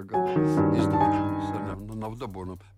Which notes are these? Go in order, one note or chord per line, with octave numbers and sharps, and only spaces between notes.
F#3 G#5
D#3
G2
G2
A5
D#4 G#5